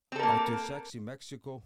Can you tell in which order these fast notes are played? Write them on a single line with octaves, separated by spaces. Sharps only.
C4 A4 A#4 A#3